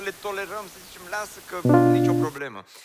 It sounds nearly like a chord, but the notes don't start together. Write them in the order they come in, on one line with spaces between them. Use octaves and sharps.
B2 D4 F4